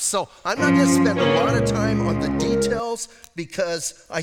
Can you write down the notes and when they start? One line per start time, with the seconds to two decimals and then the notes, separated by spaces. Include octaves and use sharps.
0.57 G2 F3 C#4
1.16 C#3 A#3 C#4 B4
1.49 C#2 A#2
2.38 A#4